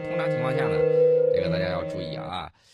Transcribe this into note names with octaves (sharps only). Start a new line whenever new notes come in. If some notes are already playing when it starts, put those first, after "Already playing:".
Already playing: D#3 C5
C5
A#4
B4
B4
C5
E3 C#5
D#3